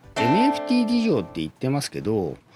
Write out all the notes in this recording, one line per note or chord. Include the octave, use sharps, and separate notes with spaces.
A3 C4 D4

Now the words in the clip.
NFT 事情って言ってますけど